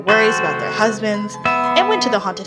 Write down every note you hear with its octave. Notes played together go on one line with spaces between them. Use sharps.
F#4 A4 C5 G5
B3 E5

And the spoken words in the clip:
worries about their husbands and went to the haunted